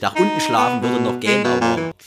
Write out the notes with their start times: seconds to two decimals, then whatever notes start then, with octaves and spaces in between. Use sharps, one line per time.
0.15 D#4
0.58 B3
0.82 B2
1.26 G#3
1.44 B2
1.61 A#2
1.77 E3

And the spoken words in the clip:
Nach unten schlafen würde noch gehen, aber